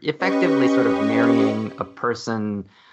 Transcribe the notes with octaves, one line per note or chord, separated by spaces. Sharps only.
C#4 G4 B4 D#5 C#6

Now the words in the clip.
effectively sort of marrying a person